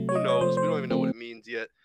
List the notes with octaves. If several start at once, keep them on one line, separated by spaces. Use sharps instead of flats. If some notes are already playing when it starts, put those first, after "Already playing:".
Already playing: C3 F#3 A3
C#5
D#5
C#5
C3 F3 A3 C5
C5
C#3 F3 A3 C4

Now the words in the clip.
Who knows? We don't even know what it means yet.